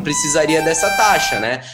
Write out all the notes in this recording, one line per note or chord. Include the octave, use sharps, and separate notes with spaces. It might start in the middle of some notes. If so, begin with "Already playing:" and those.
B5
A5
G5
A5
G5